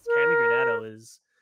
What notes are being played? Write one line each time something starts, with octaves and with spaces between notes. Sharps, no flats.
A#4